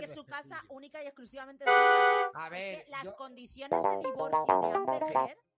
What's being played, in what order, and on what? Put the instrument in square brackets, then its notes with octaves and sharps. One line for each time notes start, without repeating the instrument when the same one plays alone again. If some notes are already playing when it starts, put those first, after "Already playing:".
[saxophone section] G4 G#4 B4 F#5
[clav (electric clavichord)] E2
G2
C5
D#3
D#3
F#2
E2
G4
C3
D#4
C3